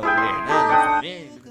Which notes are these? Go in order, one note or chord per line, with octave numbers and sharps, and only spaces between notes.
E4 G#4 G5
C6
D#4 G4 A4
D4 F#5 G5 D#6